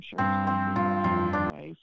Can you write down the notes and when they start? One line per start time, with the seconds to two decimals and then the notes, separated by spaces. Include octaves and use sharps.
0.18 G2 C4
0.47 C4
0.75 G2 F4
1.04 F2 F4
1.33 D4